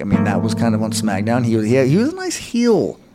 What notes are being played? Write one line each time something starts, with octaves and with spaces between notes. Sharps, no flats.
G#2 F3 A3 A#3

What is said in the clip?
I mean, that was kind of on SmackDown. He was he, he was a nice heel